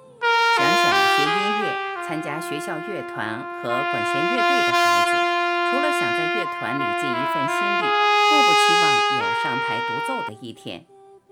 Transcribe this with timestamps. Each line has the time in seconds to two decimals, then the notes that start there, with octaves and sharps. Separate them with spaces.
0.23 A#4
0.58 F4
0.92 G4
1.26 G#4
1.61 G4
1.96 F4
2.30 F4
3.68 F4
4.37 F4
4.72 F4
5.06 F4
6.44 F4
6.79 F4
7.14 E4
7.48 F4
7.83 G#4
9.21 A#4